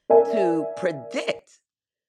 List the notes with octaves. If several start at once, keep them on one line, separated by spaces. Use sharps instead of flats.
A#4 D5 E5 G#5